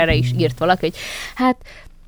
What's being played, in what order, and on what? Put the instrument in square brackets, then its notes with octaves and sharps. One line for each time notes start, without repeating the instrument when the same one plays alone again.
[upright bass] B2